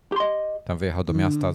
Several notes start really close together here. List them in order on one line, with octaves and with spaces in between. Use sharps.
G4 C6 D#5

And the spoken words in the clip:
Tam wyjechał do miasta, hmm.